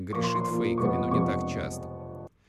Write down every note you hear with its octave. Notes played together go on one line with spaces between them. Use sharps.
A#2 F3 A#3 C#6
C6
C6
A#2 F3 A#3
F2 C3 F3 G#3 B3 C#6
F2 C3 F3 G#3 B3 C#6